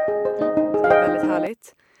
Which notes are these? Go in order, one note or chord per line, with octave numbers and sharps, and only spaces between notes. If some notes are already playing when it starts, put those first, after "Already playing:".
Already playing: D#5 G5
G#4
C5
D#4 D#5
D#4
G#4
F5
C5 D#5 G5
D#4
D#4